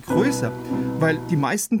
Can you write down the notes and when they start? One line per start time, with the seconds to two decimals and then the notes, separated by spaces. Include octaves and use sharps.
0.10 C2 B2 B4
0.70 C2 B2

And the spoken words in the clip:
größer, weil die meisten